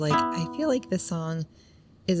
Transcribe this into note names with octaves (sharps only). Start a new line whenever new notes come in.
B3 E4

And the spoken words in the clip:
like, I feel like this song is